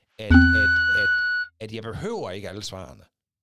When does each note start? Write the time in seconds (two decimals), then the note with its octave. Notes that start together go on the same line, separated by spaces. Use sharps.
0.30 E2 C4 F#6